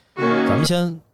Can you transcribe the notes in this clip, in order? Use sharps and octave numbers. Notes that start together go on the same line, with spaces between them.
D#3 A#3 C#4 F#4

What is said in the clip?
嗯，咱们先。